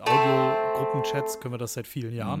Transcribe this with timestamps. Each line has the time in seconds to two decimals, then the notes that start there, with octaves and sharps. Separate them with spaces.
0.06 A3 C4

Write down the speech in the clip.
Audio-Gruppenchats, können wir das seit vielen Jahren.